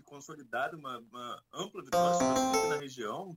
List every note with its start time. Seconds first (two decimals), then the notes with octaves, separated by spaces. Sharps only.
1.93 F3
2.20 C3
2.36 C4
2.54 A4